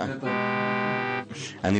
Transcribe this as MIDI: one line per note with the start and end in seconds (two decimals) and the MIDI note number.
0.25 1.19 47
0.25 1.16 56
0.25 1.19 67